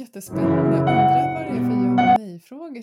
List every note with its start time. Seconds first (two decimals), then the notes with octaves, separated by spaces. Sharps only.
0.31 F#2 C#3 E3
0.87 F#5
1.43 B2 G3 B3
1.98 F#5